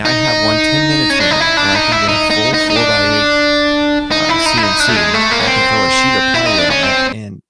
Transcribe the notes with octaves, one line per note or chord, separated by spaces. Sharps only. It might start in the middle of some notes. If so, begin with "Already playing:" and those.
D#4
C#4
D4
D#4
E4
D4
D#4
E4
D#4
D#4
D#4
D#4
D4
D#4
E4
D#4
E4
D#4
D4
A3
G#3
A3
A#3
C#4
C4
E4
D#4
D4
C#4
C4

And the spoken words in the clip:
I have one 10 minutes from me where I can get a full four by eight uh, CNC and I can throw a sheet of plywood on it and